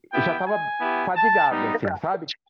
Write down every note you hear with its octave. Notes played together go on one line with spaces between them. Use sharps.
B3 E4 G4 G5
G#5
B3 E4 G4
A5
G3 B3 D#4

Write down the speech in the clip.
já estava fadigado, assim, sabe?